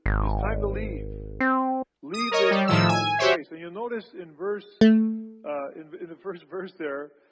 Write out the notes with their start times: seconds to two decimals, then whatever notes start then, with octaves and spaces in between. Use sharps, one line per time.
0.06 G#1
1.40 C4
2.13 D#6
2.31 A#4 C#5 D#5
2.51 G3
2.67 A2 D#3 F3 E6
2.89 G#5
3.18 F#4 G4 C5 C#5 E5
4.81 A3